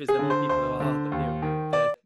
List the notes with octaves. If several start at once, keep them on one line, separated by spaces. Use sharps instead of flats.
G#4
D3
C5
D2 C5
D3
D#2
D#3
D5